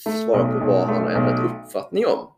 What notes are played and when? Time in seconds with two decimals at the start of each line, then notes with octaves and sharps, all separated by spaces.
0.06 A3
0.34 B1
0.61 B1
0.88 A3
1.15 B1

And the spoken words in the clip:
svarar på vad han har ändrat uppfattning om